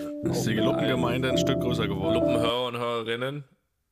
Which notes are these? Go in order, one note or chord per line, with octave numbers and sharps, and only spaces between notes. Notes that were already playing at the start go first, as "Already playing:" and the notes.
Already playing: D4
C2 C3 F3
C2 C3 F3 E4 E5
E2 C3 F3
E5
E2 C3 F3 D4 D5
E2 C3 E3
E2 C3 E3 E4 E5
D4 D5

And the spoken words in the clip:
Ist die Luppengemeinde ein Stück größer geworden. Luppenhörer und Hörerinnen.